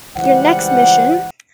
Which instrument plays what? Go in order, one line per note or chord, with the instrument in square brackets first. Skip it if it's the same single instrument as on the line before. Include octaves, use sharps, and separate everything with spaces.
[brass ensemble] C#2 E3 G3 C5 F#5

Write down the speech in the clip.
your next mission